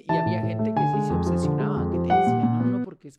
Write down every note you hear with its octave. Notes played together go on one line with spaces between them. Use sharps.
E3 A5
A2
A2
A3
D3 G#5
G#3
F2
F3
D3
G#3
F2
F3
G3 F#5
A#2
A#2
B3